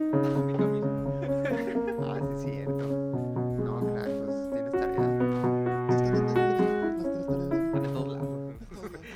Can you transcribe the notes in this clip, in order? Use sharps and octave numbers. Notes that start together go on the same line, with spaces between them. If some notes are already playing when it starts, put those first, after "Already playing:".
Already playing: D#4
C#3
C#3
G#3
C#3
C#3
C#4
A#3
A#3
C#3
C#3
C#3
C#3
C#4
B2
B2
G#3
G#3
C#4
C#4
C#4
F#4
B2
B3
B2
F#4
B2
G#3
F#4
G#3
E4
C#4
C#3
E4
C#3
C#3
C#3